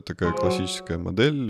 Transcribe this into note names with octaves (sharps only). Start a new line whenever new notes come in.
G#3
F3
F#3